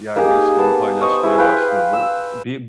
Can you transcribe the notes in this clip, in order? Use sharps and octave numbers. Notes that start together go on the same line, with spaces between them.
A#3 D#4 G4 G#4
B3 A5
C5 D#5 C#6
E4 G#4
B4 F5 G5 C6
E6